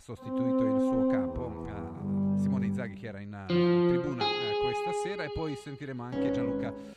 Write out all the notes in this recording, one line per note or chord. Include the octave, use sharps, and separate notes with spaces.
C4
E2
G1 G3
F3
G#4
G#1 G#2 C3 C#4 B4